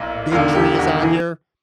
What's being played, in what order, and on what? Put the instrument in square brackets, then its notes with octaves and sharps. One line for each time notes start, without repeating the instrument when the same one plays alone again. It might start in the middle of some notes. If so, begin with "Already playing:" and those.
Already playing: [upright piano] B1 A#2 E4
E1 D#2 D3 F4
G4
F#4
E3 G#4